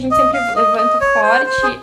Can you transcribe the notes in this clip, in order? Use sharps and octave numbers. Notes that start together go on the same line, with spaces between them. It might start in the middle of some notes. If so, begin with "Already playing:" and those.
D#5
F5
D#5
D#5
C#5
C5
C5
G#4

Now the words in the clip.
gente sempre levanta forte